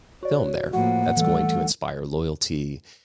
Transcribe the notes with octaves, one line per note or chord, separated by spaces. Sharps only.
F#4 C#5 D5
A2 F3 A#3 F#4 F#5
E3 G3 A3 A4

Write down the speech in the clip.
film there that's going to inspire loyalty